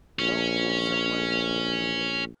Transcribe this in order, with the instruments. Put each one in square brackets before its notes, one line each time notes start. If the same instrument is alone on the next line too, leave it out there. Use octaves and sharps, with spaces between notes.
[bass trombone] A#1 [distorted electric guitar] C#4